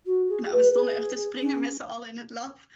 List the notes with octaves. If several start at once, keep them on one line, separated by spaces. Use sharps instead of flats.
F#4
G#4
B4
G#4
C#4